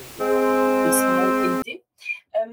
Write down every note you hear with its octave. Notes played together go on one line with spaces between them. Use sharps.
G#3 C4